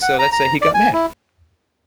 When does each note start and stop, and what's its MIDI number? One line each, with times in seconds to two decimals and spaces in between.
0.02 0.16 78
0.19 0.29 82
0.32 0.54 82
0.62 0.70 74
0.74 0.89 80
0.93 1.06 64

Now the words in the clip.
so let's say he got mad.